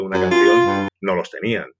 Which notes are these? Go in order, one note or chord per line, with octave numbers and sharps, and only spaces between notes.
F#2
F4
G2